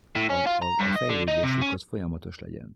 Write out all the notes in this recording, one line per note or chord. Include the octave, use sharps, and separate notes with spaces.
A2
C#4
F4
A#5
G2
D#5
D3
D#4
C3
C#4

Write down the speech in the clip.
a, a fejlődésük az folyamatos legyen.